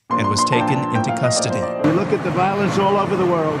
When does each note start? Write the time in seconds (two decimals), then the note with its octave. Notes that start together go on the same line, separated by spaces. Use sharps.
0.10 A#2 F3 A#3 D4 C6
0.24 C6
0.39 C6
0.52 A#2 F3 A#3 D4 A5
0.60 G5
0.68 A5
0.94 A2 F3 A#3 G5
1.09 F5
1.23 D#5
1.36 A2 F3 A#3 D5
1.50 C5
1.63 D5
1.79 A#2 A3 D4 C5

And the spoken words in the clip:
and was taken into custody. You look at the violence all over the world.